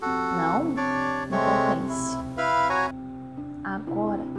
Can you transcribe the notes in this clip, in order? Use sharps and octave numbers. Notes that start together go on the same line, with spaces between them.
F#4 A4
D4 C#5 D5
G#3 A3 C4 C#5
E4
E4 B4 F5
F#4 C#5 G#5 A#5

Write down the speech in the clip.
Não? Então pense agora